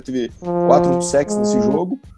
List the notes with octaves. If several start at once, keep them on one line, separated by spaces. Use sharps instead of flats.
F3
G#3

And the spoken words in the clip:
Teve quatro sacks nesse jogo,